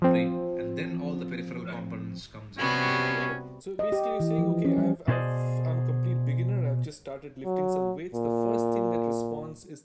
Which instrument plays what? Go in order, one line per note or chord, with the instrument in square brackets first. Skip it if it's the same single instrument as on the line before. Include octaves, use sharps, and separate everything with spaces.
[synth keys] F3 C4
[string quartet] C3 G3 [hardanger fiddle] B3 F#4 [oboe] C#4
[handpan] D#5
G4
E3
F3
C#4
G3
[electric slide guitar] B2 D4 G#4 C5 D5 D#5
[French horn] F#3
A#2